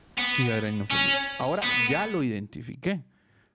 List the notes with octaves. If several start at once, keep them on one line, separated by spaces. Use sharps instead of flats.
B3
C#4
B3